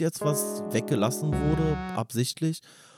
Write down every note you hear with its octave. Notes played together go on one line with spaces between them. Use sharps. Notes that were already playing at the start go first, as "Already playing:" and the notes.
G#3 D4 E4 F#4
C#2 F#3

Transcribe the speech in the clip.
jetzt was weggelassen wurde, absichtlich,